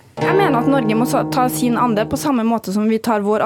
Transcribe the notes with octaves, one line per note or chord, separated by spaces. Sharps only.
D2 D#3